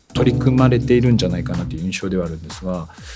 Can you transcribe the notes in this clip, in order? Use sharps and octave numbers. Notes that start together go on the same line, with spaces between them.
C#2 B2 D3